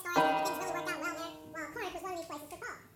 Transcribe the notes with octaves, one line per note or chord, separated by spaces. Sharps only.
D#3 D#4 B5